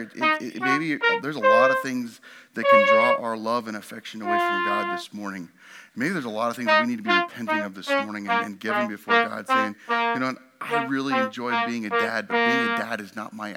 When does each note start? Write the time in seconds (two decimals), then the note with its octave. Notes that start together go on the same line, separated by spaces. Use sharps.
0.21 D#4
0.62 F#4
1.02 A#4
1.43 C5
2.64 C#5
4.25 F4
6.67 D#4
7.07 F4
7.48 D#4
7.88 C#4
8.28 A#3
8.69 G#3
9.09 A#3
9.49 C4
9.90 A#3
10.71 A#3
11.11 C4
11.51 A#3
11.91 A#3
12.32 A#3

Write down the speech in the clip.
It, it, maybe there's a lot of things that can draw our love and affection away from God this morning. Maybe there's a lot of things that we need to be repenting of this morning and, and giving before God, saying, you know, I really enjoy being a dad, but being a dad is not my